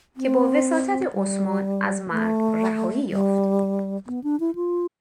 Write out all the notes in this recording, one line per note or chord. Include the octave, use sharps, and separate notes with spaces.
C4
G3
A3
G3
B3
D4
E4
F4